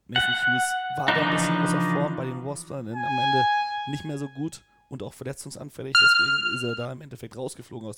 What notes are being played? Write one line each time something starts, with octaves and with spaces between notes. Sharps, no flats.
F#5
C#3 E3 F3 D4 D#4
G#5
F6